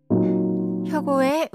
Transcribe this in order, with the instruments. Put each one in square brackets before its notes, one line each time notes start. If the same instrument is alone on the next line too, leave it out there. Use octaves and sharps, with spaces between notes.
[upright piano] A#2 F#3 C4 D#4 F#4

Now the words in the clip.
혁오의